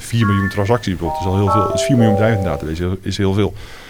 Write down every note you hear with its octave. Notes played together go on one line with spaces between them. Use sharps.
C#6 F6 G#6
A6
D#5 G5 A#5
D5 D#5 G#5 A5 C#6 E6
G4 E5
G#4 B4 C#5 D5 G5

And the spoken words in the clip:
4 miljoen transacties bijvoorbeeld is al heel veel. Dus 4 miljoen bedrijven in de database is heel veel.